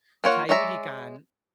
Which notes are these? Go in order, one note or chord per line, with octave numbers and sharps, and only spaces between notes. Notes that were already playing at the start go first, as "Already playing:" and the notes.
A#3 F4 C#5 F#5
G#3 C#5 D5 E5 A#5